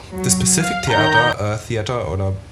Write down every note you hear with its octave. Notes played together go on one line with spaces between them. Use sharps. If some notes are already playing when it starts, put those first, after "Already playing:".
F#3
F5
D#3 A#5 G6